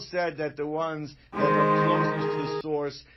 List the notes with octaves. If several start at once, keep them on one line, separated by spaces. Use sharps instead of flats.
D#3 G#3 C5
G#4 A#4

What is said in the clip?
said that the ones that are closest to the source